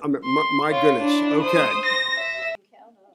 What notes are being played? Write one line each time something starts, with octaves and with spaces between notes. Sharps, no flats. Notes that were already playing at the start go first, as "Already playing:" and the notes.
C6
F4 C#5
D4 E4
C5 D#6
A#6
E5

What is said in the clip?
I mean, my, my goodness. Okay. Well, you didn't count us.